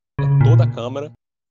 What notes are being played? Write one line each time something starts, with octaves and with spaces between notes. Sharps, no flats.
C#3
A#2